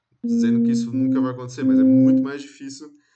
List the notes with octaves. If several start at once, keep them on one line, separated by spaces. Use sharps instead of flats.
A#3
C4
C4